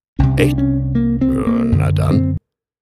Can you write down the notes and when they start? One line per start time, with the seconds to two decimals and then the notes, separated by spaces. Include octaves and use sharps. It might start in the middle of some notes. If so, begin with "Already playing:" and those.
0.19 C2 C3 C#4
0.38 D4
0.58 C#4
0.95 A#3
1.21 C4
1.47 A#3
1.72 F#2 D3
2.11 C4